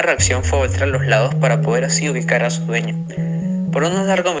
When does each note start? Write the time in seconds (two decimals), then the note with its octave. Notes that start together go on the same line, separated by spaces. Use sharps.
0.18 F#2
0.43 E2
0.68 F#2
0.93 C#3
1.30 D#3
1.67 E3
3.17 E3
3.42 F#3
3.67 E3
3.93 F#3